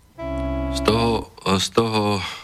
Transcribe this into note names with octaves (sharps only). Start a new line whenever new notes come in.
C2 C#4 E4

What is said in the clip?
z toho, z toho